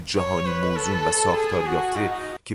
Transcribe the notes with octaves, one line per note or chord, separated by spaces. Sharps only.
C#5
B4
A4
G#4
F#4
D#4